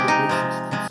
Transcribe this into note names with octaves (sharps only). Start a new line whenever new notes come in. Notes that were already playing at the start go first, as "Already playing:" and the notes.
Already playing: C3 G#3 G4
D#4
C3 F3 G#3
C3 F3 G#3